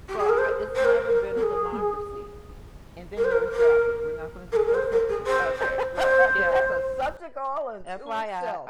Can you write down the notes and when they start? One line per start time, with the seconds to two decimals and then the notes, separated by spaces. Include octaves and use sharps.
0.09 G4
0.19 G#4
0.29 A#4
0.38 C5
0.75 C5
0.85 A#4
1.08 A#4
1.37 A#4
1.43 G#4
3.17 A#4
3.25 C5
3.32 A#4
3.52 A#4
4.52 A#4
4.56 G#4
4.66 A#4
4.74 C5
4.92 A#4
5.09 G#4
5.27 C5
5.55 C5
5.96 C5